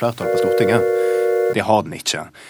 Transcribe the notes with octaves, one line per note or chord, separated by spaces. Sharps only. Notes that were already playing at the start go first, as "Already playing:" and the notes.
F#4 A#4 B4 D5 F5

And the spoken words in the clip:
flertall på Stortinget. Det har den ikke.